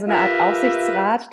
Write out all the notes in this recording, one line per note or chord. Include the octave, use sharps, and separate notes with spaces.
F4 G4 A#4 B4 E5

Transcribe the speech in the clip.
so eine Art Aufsichtsrat